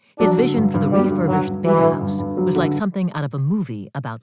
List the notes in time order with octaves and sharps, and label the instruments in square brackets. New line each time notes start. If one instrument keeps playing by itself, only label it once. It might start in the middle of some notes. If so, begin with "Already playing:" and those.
[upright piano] F#3 [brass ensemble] D4
[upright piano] D3
G2
G2
[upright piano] F#3 [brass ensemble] G3
[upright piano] D3
[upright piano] G2 [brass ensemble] F#3
[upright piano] G2
[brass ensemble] E3 [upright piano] F#3
[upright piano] D3
G2
G2
F#3
D3